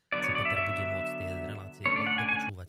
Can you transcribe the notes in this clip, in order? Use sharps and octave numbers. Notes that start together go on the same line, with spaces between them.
D3 F#3 B3 D5
C#5
D5
E5
E5
D3 A3 C#4 C#5
D5
F#5
G#5
G#5